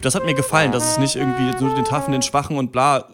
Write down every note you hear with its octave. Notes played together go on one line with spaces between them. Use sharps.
C5
G#2
D#4
F#4
A4
C#4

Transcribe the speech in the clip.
Das hat mir gefallen, dass es nicht irgendwie nur den Taffen, den Schwachen und bla